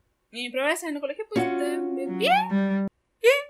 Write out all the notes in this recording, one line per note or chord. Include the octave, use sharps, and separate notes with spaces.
C#4 F4 F#4
F#3
G3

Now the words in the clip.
Mi primera vez en el colegio, pues, eh, bien. Bien,